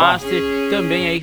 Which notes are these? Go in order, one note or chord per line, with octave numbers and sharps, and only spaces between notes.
C#4 G#4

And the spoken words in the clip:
Master, também aí,